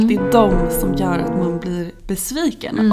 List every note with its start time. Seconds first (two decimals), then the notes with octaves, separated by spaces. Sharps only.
0.17 C#3 B4
0.51 E3 A#3
0.83 C#3
1.16 E3 A#3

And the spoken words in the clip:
alltid de som gör att man blir besviken mm.